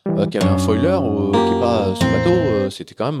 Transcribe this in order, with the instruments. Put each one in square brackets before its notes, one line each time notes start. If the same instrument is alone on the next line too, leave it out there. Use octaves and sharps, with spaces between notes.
[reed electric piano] E3 G3
[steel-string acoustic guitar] F#2 [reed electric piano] D4 C#5
[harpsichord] A#3 [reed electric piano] F4 G4
[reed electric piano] E2 A2 [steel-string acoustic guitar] C4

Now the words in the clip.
euh, qui avait un foiler, euh, qui est pas son bateau, euh, c'était quand même